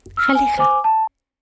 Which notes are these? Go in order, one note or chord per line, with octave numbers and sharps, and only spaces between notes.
E6 F6
G#5
C5 G#5 D6
A5